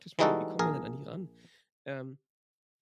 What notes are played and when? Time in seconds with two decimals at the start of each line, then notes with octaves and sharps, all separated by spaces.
0.19 E3 G3 G#3 D#4 F#4 A4
0.59 A#1 G#4 A#4